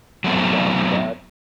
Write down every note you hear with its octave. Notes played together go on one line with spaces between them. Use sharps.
F#3 A3 B3 C4